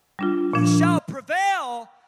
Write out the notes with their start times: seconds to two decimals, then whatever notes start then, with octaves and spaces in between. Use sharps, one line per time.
0.19 G3 D4 F4
0.53 A#2 F3 D4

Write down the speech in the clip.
He shall prevail